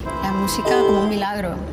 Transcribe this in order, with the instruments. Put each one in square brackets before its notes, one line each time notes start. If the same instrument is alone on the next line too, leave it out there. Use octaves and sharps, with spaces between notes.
[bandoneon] E3 E4 C5
[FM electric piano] G4 A4 D#5